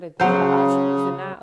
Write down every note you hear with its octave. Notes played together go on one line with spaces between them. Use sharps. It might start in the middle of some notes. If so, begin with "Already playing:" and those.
C#3 F#3 C5